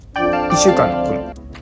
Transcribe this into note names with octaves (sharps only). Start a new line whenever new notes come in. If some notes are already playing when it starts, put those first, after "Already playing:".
F2 F3 D4 D5 G5
F5 A5
D5 G5
D3 F3 A3 C4 F5 A5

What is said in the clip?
1週間のこの